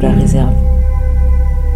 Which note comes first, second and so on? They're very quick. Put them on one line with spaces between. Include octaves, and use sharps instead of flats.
G3 E3 G#3 C3 G2